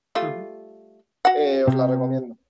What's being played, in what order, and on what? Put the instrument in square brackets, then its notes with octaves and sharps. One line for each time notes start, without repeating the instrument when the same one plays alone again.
[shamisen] G3 A3 F4
F#4 F#5
[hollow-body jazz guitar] C3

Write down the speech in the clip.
Ujú. Eh, os la recomiendo.